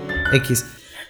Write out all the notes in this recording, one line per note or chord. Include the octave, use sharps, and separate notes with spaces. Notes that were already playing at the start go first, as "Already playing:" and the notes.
Already playing: D3 F#3 C#4
A6
F#6